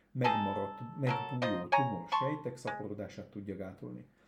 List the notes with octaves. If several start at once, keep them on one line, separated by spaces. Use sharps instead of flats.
D#4 G#4 A4
F#3 A4 A#4
D#4 F4 C5 D#5
C#5 G#5 A#5
A5 C6 C#6
G#3